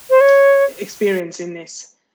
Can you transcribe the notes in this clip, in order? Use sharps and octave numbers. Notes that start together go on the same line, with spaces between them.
C5
C#5